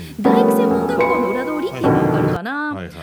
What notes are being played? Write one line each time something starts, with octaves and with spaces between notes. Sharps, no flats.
F3 G3 A3 B3 C#4 A#4
E1
B1 F4 B4 B5 C6 C#7
F2 B2 D3 D#3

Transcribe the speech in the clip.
大工専門学校の裏通りって言えばわかるかな。